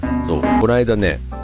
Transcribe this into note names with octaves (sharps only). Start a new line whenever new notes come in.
B2
B2 G#3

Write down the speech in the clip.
そう、この間ね、